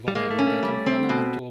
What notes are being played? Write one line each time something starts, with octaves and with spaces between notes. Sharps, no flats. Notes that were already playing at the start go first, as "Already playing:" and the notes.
G3
G#3 A#3
A3
C#4
A3
G3
C4
B2